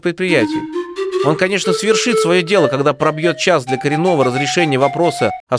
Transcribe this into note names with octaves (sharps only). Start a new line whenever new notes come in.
D#4
D#4
D#4
F4
G4
F#4
G4
A4
A4
A4
D5
D#5
D#5
G5
G5
G5
F#5
F#5
G5
F5
F5
F#5